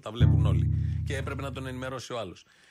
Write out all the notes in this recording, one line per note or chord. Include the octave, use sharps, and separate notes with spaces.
E2 A2 D3